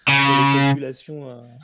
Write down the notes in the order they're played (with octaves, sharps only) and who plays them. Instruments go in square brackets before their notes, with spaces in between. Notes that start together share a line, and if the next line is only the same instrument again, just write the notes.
[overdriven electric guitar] C#3